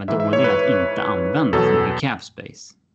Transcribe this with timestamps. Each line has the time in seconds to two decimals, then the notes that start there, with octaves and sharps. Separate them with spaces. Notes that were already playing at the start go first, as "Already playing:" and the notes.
0.08 G#2 E3 E5
0.20 E5
0.33 C#5
0.44 B4
1.53 E2 B2 F#3 A4